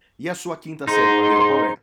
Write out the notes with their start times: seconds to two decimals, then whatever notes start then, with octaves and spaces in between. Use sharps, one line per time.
0.87 G#2 D#4 C6